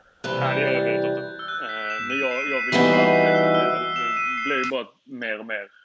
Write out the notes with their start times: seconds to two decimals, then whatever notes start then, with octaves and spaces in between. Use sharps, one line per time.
0.24 C3 E3 G3 F#6
0.45 G6
0.56 G6
0.65 A6
1.39 E6
1.48 F#6
1.69 B6
1.90 E7
2.10 D#7
2.31 C7
2.52 B6
2.72 E3 G3 B3 D#4 F#4 B6
2.93 C7
3.13 B6
3.26 F#6
3.34 E6
3.54 E6
3.96 E7
4.17 D#7
4.38 C7